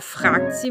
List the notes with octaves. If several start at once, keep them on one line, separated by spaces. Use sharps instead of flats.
G#1 F#2 C#3 F#3 D#5
C#5
D#5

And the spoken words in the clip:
fragt sie